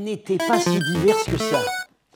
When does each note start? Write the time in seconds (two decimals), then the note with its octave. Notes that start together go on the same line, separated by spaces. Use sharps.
0.40 E4
0.53 F4
0.66 F3
0.81 G6
0.95 F2
1.08 A4
1.27 B1
1.40 A3
1.54 B4
1.67 F#5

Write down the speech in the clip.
n'étaient pas si diverses que ça.